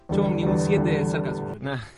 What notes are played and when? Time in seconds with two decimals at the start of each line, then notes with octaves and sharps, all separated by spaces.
0.09 E2 D3 G3
0.43 E2 D3 G3
0.76 E2 D3 G3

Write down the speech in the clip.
Yo ningún 7 cerca suyo.